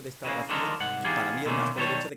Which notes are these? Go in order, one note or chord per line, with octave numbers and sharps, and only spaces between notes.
C#3 E3 G#3 A#3
D3 D#3 F3 G#3 A4 A#4
C2 G#2 F#5
E3 B3 D#4 F4 G4 G#4
B2 D3 D#3 A3 A#3 C#4
B1 D#3 G3 F#4 A4 C#5